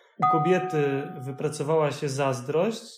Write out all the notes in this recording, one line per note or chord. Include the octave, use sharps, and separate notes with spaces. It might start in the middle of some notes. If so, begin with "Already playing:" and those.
F#5 D#6